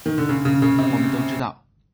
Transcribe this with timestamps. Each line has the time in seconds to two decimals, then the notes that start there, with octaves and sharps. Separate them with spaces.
0.06 D#3
0.18 D3
0.29 C#3
0.45 C#3
0.62 C#3
0.79 C3